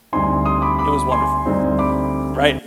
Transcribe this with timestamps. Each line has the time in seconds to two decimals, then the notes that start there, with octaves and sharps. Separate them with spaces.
0.13 D2 D3 G3 C4 D#4 G#5 C6
0.45 C6 D#6
0.62 B5 D6
0.78 B5 D6
1.11 G#5 C6
1.46 D2 D3 G3 C4 D#4
1.79 B5 D6